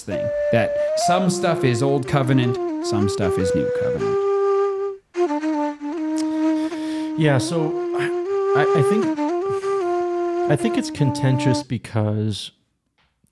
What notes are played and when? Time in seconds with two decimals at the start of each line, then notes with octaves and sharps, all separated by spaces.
0.11 D#5
0.14 D5
0.88 D#5
1.01 F5
1.14 D#5
1.27 F4
2.04 G4
2.09 F4
2.24 D#4
2.44 G4
2.56 F4
2.69 D#4
2.82 F4
3.02 G4
3.21 G#4
3.25 G4
3.40 B4
3.99 G4
5.16 F4
5.28 D4
5.41 D#4
5.54 D4
5.80 D4
5.93 F4
5.98 D#4
6.71 F4
6.74 D#4
7.48 F4
8.26 G4
9.03 D#4
9.16 D4
9.29 F4
9.42 G4
9.62 G4
9.81 F4
10.59 F4
10.78 D#4
10.97 D4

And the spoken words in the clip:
thing? That some stuff is old covenant, some stuff is new covenant. Yeah, so I, I think I think it's contentious because